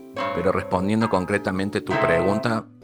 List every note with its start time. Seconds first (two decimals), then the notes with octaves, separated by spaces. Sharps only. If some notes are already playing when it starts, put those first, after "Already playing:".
0.16 G2 C4 C#5
1.01 G#2
1.90 A2 C3 G#3 A3 C4 E4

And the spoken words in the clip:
pero respondiendo concretamente tu pregunta,